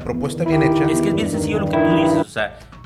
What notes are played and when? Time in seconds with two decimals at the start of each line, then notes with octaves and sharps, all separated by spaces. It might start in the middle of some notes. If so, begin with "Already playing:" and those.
Already playing: E2
0.12 E2
0.31 D#3
0.46 E4
0.52 D#3 G4
0.72 D#3
0.93 E2
1.13 G2
1.33 D#3
1.53 G2
1.73 D#3 E4
1.93 G2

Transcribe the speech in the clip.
propuesta bien hecha, Es que es bien sencillo lo que tú dices, o sea,